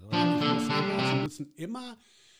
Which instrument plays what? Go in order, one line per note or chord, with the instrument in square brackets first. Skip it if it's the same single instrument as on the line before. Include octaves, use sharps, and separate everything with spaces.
[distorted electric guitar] F3 [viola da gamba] D4
[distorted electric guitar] D3 [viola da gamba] A#3
[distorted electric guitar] D3 [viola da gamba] G3
[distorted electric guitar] C3